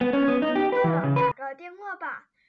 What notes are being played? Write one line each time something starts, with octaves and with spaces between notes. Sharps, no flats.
B3
C#4
B3
D#4
G4
B4
E3
C#3
B4